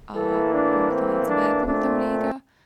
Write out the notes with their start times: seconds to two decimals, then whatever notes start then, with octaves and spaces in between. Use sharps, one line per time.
0.14 A2 E3 A#3 A4
0.52 D4
0.90 C4
1.28 D4
1.65 A#2 A3 C4 D4